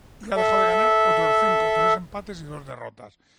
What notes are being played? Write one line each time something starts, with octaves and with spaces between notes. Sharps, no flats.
A4 E5